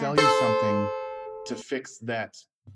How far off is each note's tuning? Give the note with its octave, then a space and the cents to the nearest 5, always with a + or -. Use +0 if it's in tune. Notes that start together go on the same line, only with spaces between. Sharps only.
A4 -20 C5 +0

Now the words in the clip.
sell you something to fix that